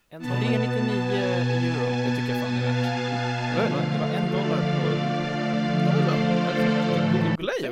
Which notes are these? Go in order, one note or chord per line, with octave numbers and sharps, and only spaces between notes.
B2 B3 A5
G#5
F5
D3 F3 A3
D5
C5
A4
A2 E3 A3